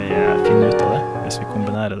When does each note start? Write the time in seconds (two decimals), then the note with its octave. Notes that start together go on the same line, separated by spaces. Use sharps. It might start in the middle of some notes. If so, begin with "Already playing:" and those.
Already playing: F2 D3
0.10 F#3 G#4
0.27 F#4
0.45 F#3 A#4
0.62 D5
0.79 A#1 G#5
1.15 A#1
1.49 B3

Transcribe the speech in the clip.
vi finne ut av det, hvis vi kombinerer